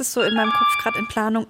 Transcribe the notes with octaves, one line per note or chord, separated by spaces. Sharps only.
F6
G#6
G#5
D6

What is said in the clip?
ist so in meinem Kopf gerade in Planung.